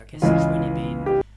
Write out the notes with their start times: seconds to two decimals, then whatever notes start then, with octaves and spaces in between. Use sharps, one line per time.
0.22 C#2 C#3 E3 G#3 F4
1.06 G4